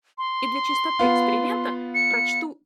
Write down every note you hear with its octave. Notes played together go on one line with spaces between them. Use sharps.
C6
B3 F4
C#7